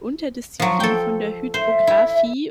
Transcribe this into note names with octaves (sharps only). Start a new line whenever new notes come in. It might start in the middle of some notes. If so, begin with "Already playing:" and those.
F3 F#3
A4 G5
C5 E5
E4